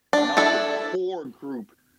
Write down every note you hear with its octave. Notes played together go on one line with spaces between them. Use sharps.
D4
D4 E4 A4